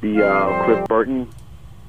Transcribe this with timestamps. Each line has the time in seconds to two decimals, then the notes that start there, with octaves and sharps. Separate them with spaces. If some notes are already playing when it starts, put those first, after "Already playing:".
0.14 F2 C3 G3 C4 G4 F5
0.46 C5